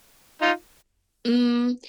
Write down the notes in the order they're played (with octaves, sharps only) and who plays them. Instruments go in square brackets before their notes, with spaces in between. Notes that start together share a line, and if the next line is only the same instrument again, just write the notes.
[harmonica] D#4 F4